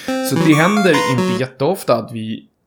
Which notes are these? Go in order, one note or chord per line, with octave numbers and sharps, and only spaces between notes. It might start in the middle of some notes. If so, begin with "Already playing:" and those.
C4
E3 F#3
C#6 D6
F5
B4 A#5 C6
F#3